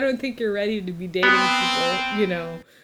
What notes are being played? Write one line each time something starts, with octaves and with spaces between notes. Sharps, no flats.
B3 C4